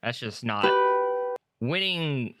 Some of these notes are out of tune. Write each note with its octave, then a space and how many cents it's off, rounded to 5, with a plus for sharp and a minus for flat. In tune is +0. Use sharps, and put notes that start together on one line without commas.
G4 -20 B4 +0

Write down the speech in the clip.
That's just not winning.